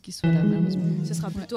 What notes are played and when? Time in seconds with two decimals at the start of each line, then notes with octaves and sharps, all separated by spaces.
0.24 E3
0.43 G#3
0.56 E3
0.63 F#3
0.83 E3
0.93 D#3
1.03 E3